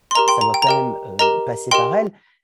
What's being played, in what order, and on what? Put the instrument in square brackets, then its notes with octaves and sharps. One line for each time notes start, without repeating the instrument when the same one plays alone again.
[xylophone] C6
G4 A#4 D#5 A#5
G5 C6
A#5
G5
A#5
G4 A#4 D#5 G5
G4 A#4 D#5 A#5
G4 A#4 D#5 G5 C6